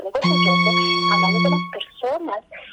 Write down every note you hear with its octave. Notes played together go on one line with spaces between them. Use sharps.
F3 C#6